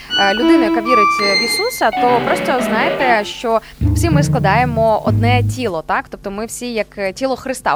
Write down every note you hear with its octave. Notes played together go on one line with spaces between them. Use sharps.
F#6
E4
D6
C7
C#4 F#5
C3 B3 G4 A#4 B4 G#5
F#3 A3 D4 B4 C#5 F5
G#3 A#3 G4 D#5 E5
G4 A#4 B4 C#5 D#5 F5
F4 G5 A5
D#2 G#2 D4
E1 D3 D#3 F3
G#1 G#2 A#3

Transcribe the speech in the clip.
е, людиною, яка вірить в Ісуса, то просто знаєте, що всі ми складаємо одне тіло, так тобто ми всі як е, тіло Христа.